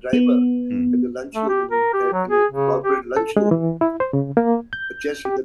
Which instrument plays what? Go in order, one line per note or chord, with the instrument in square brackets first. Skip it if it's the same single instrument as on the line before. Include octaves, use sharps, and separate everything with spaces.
[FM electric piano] B3
[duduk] A3
G4
A#4
G4
F#3
G#4
C#3
G4
[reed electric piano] A4
G#3
E3
E4
C5
C#3
A#3
G6
G4